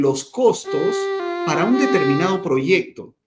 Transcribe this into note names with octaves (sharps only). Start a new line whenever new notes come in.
G4
F4
G4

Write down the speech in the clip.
los costos para un determinado proyecto,